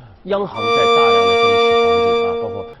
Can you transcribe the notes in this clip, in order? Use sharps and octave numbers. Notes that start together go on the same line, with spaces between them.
A#3 D6